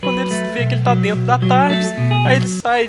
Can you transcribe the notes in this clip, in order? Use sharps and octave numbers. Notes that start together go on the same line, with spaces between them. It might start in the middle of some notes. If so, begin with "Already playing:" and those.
F#3 B4
A3
B1
F#3
B1
F#3
A3 A4
B2
G#4
F#3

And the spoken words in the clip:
quando ele vê que ele tá dentro da Tardes, aí ele sai